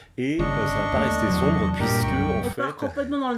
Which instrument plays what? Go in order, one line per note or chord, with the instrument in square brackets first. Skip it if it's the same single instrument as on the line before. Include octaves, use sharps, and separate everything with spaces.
[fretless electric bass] G1 C#3 [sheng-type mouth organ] D4 D#5 C#6
[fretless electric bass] D#2 A3
E2 C3 F#3
[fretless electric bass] G2 A#2 [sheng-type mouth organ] G4 A#4
[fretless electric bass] C2 F#2 [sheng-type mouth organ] G5 C#6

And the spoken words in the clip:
et euh, ça va pas rester sombre puisque en On fait, part complètement dans le